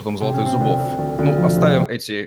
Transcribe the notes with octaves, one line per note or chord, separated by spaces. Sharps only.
C3 C4
C#4
C3
C4
D2
D2
D2
D2
F3
C3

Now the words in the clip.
ртом золотых зубов. Ну, оставим эти,